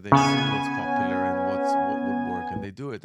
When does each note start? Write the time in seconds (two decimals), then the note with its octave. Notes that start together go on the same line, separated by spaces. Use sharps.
0.12 C#3 B3 G#5
0.81 C#4